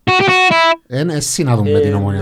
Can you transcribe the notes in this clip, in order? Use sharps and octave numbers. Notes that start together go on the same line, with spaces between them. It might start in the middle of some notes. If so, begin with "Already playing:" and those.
F#4
G4
F#4
E4